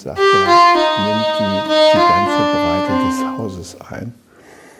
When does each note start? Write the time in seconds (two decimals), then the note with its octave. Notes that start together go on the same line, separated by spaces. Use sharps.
0.18 G4
0.48 F4
0.78 D#4
1.68 D#4
1.98 F4
2.29 D4
2.88 C4